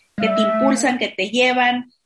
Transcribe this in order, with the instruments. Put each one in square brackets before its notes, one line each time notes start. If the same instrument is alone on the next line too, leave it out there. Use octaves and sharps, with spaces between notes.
[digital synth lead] G#3
[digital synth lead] G3 [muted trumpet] E5
[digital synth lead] G#3
A3
A3
A#3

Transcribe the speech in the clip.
que te impulsan, que te llevan